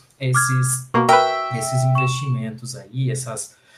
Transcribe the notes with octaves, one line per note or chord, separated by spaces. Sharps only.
D6 F6 G#6
B2 A#3 F#4 C#6
A#4 B4 E5 G5
C#6 E7